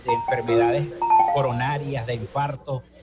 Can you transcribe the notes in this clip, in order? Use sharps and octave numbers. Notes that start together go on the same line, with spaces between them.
A#5
G5
F4 A#4
A#5
A5
G5
F5